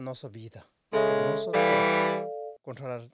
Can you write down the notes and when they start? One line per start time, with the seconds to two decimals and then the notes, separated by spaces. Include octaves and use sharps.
0.93 C#3 G#3 A4 E5
1.53 E3 G3 A4 D5 F5